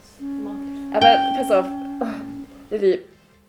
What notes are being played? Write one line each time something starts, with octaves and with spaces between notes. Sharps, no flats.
C#4
G5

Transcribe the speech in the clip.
Mach. Aber pass auf. Oh, Lilly,